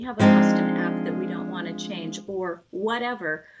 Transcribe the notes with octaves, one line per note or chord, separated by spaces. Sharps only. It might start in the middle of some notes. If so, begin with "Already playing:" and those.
F3 G#3 C4 D4 D#4